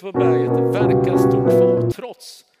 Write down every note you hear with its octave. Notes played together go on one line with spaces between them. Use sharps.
B2 A#3 C#4 F#4
B2 A#3 C#4 F#4
C#2 B2 G3 C#4 F#4
C#2 B2 G3 C#4 F#4
A#2 F#3 B3 E4 B4
A#2